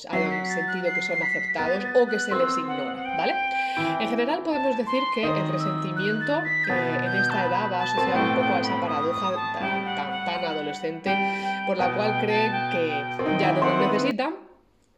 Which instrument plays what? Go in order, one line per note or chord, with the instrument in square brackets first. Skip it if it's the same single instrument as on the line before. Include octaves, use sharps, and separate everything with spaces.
[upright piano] F#3 F#4 [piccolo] C7
[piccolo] B6
A6
F#6
C7
C7
B6
[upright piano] B3 B4 [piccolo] A6
[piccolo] A6
F#6
[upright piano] C4 C5 [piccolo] E6
[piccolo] F#5
F#5
G5
[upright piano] E3 E4
[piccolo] A5
C6
[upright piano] D#3 D#4 [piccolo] D#6
[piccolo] E6
F#6
A6
B6
G6
[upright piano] B2 B3 [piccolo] A6
[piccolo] G6
A5
B5
A5
[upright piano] C4
B3
[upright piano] A2 A3 [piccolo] G5
[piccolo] G5
B5
D#6
D#6
A5
[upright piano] G3 [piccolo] G5
[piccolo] F#5
F#5
[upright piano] G3 [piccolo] G5
[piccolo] G5
[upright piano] B2 B3 [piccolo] G5
[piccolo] G5
A5
G5
G5
[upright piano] C4
[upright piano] D#3 D#4 [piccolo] G5
[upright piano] E3 E4
[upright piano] C4 C5 [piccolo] F#5
[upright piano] B3 B4